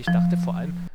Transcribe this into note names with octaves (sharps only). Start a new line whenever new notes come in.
F3